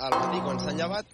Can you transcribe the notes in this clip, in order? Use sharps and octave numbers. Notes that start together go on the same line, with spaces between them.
B2 E3 F#3 C5